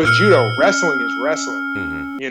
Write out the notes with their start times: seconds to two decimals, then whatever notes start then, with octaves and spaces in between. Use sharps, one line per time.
0.03 A#2 E6 F6 C#7
0.58 C#4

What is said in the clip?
is judo, wrestling is wrestling. Mm-hmm. You